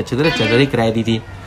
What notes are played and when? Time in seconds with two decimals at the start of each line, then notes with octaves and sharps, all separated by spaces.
0.24 B4
0.30 F4
0.37 B3
0.43 D4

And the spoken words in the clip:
eccetera, eccetera, i crediti